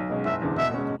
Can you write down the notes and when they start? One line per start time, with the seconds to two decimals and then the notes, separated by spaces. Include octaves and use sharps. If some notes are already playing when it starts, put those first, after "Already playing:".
Already playing: B1
0.09 B2 G#3 C#4
0.25 F#1 E5
0.42 E2 D3
0.58 B2 E5
0.74 G#3 C#4